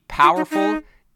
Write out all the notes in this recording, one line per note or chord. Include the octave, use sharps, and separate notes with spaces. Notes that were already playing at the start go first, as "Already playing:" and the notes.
F4
D#4
D#4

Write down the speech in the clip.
powerful,